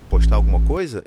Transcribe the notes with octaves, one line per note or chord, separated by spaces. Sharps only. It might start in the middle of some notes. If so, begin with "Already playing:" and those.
A1